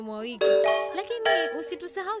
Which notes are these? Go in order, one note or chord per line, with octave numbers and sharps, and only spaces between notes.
G4 A4 D5
E5 G#5 C#6
A#4 E5 G5 G#6 A6